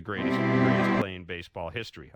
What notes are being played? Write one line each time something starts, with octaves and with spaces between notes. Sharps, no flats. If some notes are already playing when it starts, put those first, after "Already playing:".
B2 G3 C4 E4 G4